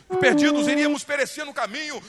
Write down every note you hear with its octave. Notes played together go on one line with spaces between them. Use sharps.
F#4
D4